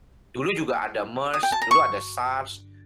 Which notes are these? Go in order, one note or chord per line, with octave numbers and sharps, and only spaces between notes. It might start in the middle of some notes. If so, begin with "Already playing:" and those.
D#6
G5
A5
A#5
C#6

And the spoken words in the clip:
Dulu juga ada MERS, dulu ada SARS,